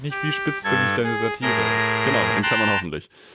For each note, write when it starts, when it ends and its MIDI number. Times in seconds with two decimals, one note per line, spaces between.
0.11 0.58 67
0.64 0.95 43
0.64 0.95 69
0.64 0.95 92
1.03 1.34 68
1.42 2.38 45
1.42 2.38 68
1.42 2.38 70
1.42 2.38 94
2.42 2.79 79
2.42 2.79 81
2.42 2.79 82
2.42 2.79 84
2.42 2.79 90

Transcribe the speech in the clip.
nicht, wie spitzzüngig deine Satire ist. Genau, in Klammern hoffentlich.